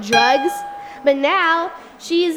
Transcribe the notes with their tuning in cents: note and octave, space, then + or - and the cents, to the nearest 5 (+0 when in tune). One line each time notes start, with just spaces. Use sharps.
G#5 -35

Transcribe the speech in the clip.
drugs. But now she's